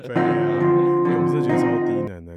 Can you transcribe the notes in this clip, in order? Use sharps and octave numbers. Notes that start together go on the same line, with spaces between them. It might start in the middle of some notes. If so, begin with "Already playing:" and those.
D3 F3 C4 D#4
D3 F3 C4
D3 F3 C4
D3 F3 C4 D#4